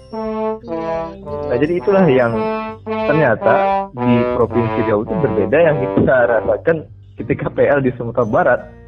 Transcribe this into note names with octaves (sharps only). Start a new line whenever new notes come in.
A3
E3
D3
B2
A3
A3
G3
B2
A2
A2
G2
G2